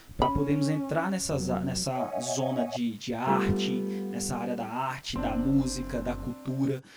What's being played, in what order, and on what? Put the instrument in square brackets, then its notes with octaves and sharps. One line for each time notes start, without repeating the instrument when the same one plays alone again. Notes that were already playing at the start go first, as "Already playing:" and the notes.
[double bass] C#4 [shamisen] B5
[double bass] F1 F#3
[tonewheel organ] C#5 D#5 E5 F#5 G#5
[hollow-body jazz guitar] G3 A3 B3 F4
[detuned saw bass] F#1 [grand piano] C4 D4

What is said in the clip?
para podermos entrar nessa, nessa zona de, de arte, nessa área da arte, da música, da cultura,